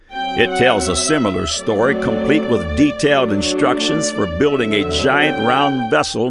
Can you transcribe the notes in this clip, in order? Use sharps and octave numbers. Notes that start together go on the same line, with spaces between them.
F#3 C4 G5
F#5
E5
F#3 A3 C4 D5
F#3 A3 D4
D5
D3 F#3 C4 E5
G5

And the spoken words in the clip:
It tells a similar story, complete with detailed instructions for building a giant round vessel